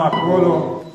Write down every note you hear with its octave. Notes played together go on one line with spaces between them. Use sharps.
G#2 C3 B5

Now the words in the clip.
acolo,